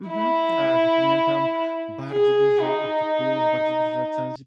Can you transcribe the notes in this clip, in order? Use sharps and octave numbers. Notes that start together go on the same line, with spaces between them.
E4
G#4
D#4